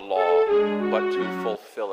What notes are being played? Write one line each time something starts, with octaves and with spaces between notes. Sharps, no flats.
A4
G#3 D4 G#4
F#4
F#3 C#4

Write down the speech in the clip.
law, but to fulfill